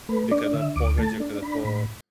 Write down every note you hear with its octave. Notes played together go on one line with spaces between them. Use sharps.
A3 B4
D4 D5
D3 E5
D2 D6
A3 A5
D4
D4 B5
A2 B5